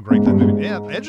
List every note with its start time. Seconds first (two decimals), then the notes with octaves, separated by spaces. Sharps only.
0.11 G#2
0.26 G2
0.41 G#2